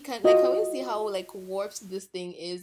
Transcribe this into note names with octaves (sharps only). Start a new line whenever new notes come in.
F4 F#4 D#5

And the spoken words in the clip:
Can like? Can we see how like warped this thing is?